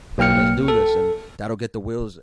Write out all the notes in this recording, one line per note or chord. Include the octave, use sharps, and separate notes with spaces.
B1 A#3 G5 F6 C#7
A4